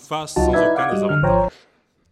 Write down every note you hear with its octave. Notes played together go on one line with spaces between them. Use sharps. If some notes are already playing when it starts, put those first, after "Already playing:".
C#2 F#3 D#4 F4 F#4 A5
D#4 E4 B4 D5 E5 G#6
F5 F#5 D6 G#6
G3 F#4 D#5
D3 F6
G#1 F3 C5 C#5 G5 A#5